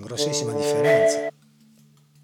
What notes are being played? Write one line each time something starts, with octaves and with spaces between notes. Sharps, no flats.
D3
D3
E5